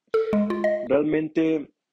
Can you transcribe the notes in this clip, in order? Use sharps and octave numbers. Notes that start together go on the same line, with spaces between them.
A4
G#3
F4
D#5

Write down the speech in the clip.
Realmente